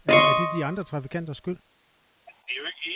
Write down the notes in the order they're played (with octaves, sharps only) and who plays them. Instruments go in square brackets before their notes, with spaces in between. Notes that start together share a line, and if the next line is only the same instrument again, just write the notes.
[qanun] D#5 C6 C#6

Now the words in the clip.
Er det, er det de andre trafikanters skyld? Det er jo ikke